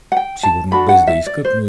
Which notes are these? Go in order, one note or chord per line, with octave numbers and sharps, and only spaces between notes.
F#5
G5
A5
D4 F#4 A4 B5
F#5
E5
D5
C5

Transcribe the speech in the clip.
сигурно без да искат, но